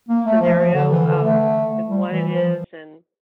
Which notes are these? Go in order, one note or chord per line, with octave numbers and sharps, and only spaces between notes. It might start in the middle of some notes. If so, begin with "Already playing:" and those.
A#3
A3
F3
F3
D3
E3
D3
A3
G3
E3
F3